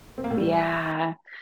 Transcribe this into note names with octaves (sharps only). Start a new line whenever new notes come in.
C4
A#3
A2
G3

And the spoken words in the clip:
Yeah.